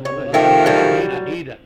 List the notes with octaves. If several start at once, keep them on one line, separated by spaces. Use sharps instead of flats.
C#5
D#3 F3 A3 G4 E5
F#3 G3